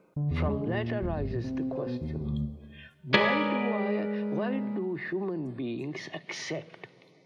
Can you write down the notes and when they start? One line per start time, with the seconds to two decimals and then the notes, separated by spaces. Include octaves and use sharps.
0.16 D3
0.31 E2
0.48 G#3
0.67 A#2
1.02 D#1
1.16 G#1
1.31 A#1
1.44 C3
1.72 C4
1.86 B2
2.01 D#2
2.20 D2
3.14 G#3 G#4 A#4 B4 C#5 D5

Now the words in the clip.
From that arises the question why do I why do human beings accept